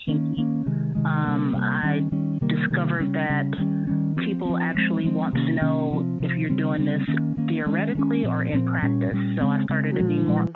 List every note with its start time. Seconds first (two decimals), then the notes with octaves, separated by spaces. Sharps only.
0.08 D#3 A#3 C#4
0.37 D#3 A#3 C#4
0.66 C3 D#3 G#3
0.95 C3 D#3 G#3
1.24 C3 G3 A#3
1.54 C3 G3 A#3
1.83 D#3 G3 C#4
2.12 D#3 G3 C#4
2.41 C3 D#3 G3 A#3
2.70 C3 D#3 G3 A#3
3.00 C#3 G3 C#4
3.29 C#3 G3 C#4
3.58 D#3 G3 C#4
3.87 D#3 G3 C#4
4.16 F3 C4
4.45 F3 C4
4.75 F3 G#3 C4
5.04 F3 G#3 C4
5.33 C3 D#3 A#3 C#4
5.62 C3 D#3 A#3 C#4
5.91 C3 F3 C4
6.20 C3 F3 C4
6.49 C#3 G3 C4
6.78 C#3 G3 C4
7.08 D#3 A#3 C#4
7.37 D#3 A#3 C#4
7.66 D#3 G#3 C#4
7.95 D#3 G#3 C#4
8.24 A#2 F3 C4
8.53 A#2 F3 C4
8.82 A#2 G3 C#4
9.11 A#2 G3 C#4
9.41 C#3 G#3 C4
9.69 C#3 G#3 C4
9.99 A#2 F3 G#3
10.28 A#2 F3 G#3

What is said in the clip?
kinky. Um, i discovered that people actually want to know if you're doing this theoretically or in practice. So I started to be more mm.